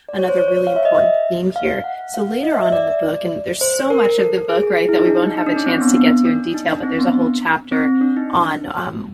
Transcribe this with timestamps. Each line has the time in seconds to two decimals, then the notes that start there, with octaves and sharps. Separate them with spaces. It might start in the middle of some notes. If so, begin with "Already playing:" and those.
0.09 D5
0.19 C#5
0.28 C5
0.38 C#5
0.48 C#5
0.67 F5
0.76 E5
0.85 D#5
0.95 E5
1.56 F5
1.84 F#5
2.14 F5
2.43 D#5
2.53 E5
2.63 E5
2.72 D5
2.87 D5
3.61 C5
3.90 A#4
4.19 A4
4.49 G#4
4.63 G#4
4.78 G#4
4.89 E4
4.98 D#4
5.07 D4
5.22 D#4
5.37 D#4
5.46 D4
5.56 C#4
5.66 C4
5.81 B3
5.95 B3
6.25 D4
6.54 D#4
6.69 D4
6.83 C4
6.99 B3
7.72 C4
8.01 D4
8.16 D#4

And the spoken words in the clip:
another really important theme here. So later on in the book, and there's so much of the book, right, that we won't have a chance to get to in detail, but there's a whole chapter on um,